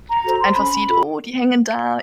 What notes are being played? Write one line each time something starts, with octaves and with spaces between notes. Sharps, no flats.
A#5
F#4 A4 C5 A#5
C6
C#4 B5
F4 A4